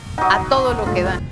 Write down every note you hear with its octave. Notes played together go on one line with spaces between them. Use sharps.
F#3 D#4 F#5 D#6
G#3 A3 F4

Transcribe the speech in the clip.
a todo lo que da.